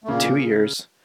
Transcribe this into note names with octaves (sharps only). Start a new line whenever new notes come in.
A3
A#2 C#3 A#3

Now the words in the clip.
two years,